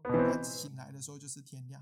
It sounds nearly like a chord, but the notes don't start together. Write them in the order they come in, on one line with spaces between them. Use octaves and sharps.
B3 B2 E3 C4